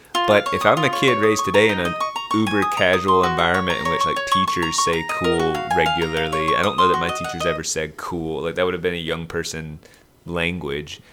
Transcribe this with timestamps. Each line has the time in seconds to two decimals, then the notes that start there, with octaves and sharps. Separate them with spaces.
0.15 F4
0.31 F5
0.46 C#5
0.61 D#6
0.77 F4
0.93 C#5
1.08 C#5
1.23 D#6
1.39 C#6
1.54 A#5
1.69 D#4
1.85 D#5
2.00 C#6
2.16 A#5
2.31 C#6
2.47 G#5
2.62 D#6
2.77 A#5
2.93 D#6
3.08 C6
3.24 F#4
3.38 F#5
3.54 C#5
3.70 A#5
3.85 C#5
4.01 C#6
4.16 C#5
4.31 C#6
4.48 C#6
4.62 A#5
4.78 C#6
4.93 A#5
5.09 D#5
5.24 A#4
5.39 F#4
5.55 F5
5.71 G#5
5.86 F5
6.02 A#5
6.17 F5
6.33 C#5
6.48 C#6
6.63 D#6
6.78 C6
6.94 F#4
7.09 D#5
7.24 F#5
7.40 D#5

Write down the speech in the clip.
But if i'm a kid raised today in an uber casual environment in which like teachers say cool regularly i don't know that my teachers ever said cool. Like that would have been a young person language.